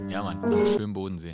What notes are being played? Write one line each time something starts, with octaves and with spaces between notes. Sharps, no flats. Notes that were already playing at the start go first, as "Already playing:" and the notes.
Already playing: G2
A#3
G#3
G3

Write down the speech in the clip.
Ja, Mann, am schönen Bodensee.